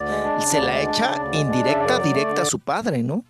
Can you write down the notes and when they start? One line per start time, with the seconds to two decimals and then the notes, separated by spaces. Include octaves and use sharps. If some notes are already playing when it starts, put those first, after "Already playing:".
Already playing: D2 D5
0.08 G#3
0.24 D4
0.39 C#3
0.55 D2 D5
0.71 G#3
0.86 D4
1.01 C#3
1.18 D2
1.33 G#3
1.49 D4
1.64 C#3 E5
1.80 F#2 D5
1.96 F#3
2.11 A3
2.27 D3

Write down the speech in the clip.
se la echa indirecta, directa a su padre, ¿no?